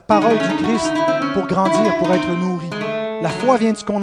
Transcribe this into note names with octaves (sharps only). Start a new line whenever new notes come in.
D#4
G#3
A3
C#4
D#4
F#4
E4
D#4
E4
C4
C#4
E4
F#4
E4
D#4
C4
G#3
A3
F#3
G#3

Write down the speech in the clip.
parole du Christ pour grandir, pour être nourri. La foi vient de ce qu'on